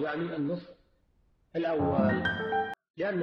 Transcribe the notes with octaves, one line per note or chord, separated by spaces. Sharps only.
F2
G#2
A#6
G6
A4
G5